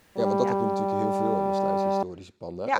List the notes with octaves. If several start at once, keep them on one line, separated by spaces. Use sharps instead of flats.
G3